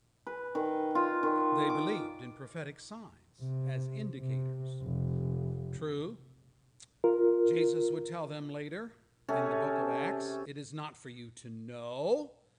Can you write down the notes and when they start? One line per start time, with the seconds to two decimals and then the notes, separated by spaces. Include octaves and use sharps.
0.27 B4
0.55 D#3
0.95 F4
1.23 D#3
1.70 D6
3.40 C3
4.20 C3
4.83 F1
7.04 F4 A#4
9.28 C3 C#4 G#4 A4